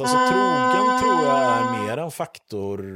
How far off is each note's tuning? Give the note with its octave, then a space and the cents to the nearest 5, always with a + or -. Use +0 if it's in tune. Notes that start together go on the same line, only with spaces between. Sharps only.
B3 +45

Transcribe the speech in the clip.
Alltså trogen tror jag är mer en faktor